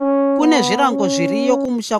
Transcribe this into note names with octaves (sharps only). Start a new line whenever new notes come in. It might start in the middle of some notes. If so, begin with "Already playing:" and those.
Already playing: C#4
B3
C#4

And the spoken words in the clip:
kune zvirango zviriyo kumusha